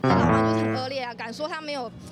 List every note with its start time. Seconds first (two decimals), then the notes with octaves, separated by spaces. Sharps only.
0.04 C3
0.10 F#2
0.16 A#2
0.23 E2
0.29 A2